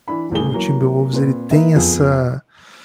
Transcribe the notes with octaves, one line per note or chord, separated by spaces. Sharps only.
E3 D4 E4 B5
G1 A2 G3 G4 G#4 G7
E3 F#3 A#3
A#2 C4 B4
A#3 D#4 B4 E5
F2 B3 F4 G#4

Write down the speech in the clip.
o Timberwolves ele tem essa.